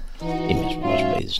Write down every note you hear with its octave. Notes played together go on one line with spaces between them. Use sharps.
E3 D#4 F#4
G#2 F#3 C#4 F4 E5